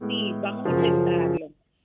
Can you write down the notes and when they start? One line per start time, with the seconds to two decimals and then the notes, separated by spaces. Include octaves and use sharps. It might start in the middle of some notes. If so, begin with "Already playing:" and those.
Already playing: A2 G#3 B3
0.65 F#2 C#3 F3